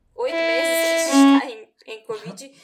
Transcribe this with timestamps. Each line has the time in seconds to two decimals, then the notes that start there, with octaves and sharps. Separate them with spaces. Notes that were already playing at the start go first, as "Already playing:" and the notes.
0.30 E4
1.08 C#4